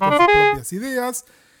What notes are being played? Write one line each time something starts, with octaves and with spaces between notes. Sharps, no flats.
G3
D4
F4
G#4